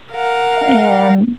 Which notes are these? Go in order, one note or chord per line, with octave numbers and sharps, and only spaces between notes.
A#4 F5 F#5